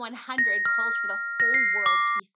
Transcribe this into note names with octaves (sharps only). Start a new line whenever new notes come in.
A#6
F6
A#6
C7
D6